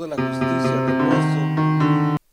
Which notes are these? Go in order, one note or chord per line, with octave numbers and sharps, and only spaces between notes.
C3
C3
C3
C3
D3
D#3
D#3
D3